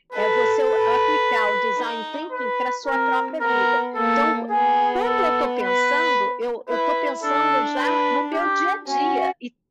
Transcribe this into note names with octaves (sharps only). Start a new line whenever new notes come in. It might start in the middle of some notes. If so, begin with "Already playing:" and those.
A4 B4
B4
D#4
B4
C4 A#4
B3 A#4
A#3 A4
B3 G#4
A4
B4
E4 B4
D4 A4
B4
G4
C#4 F#4